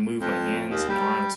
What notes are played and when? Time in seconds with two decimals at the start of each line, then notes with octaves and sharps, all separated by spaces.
0.20 F2
0.70 D#2
0.89 G3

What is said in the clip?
move my hands and arms,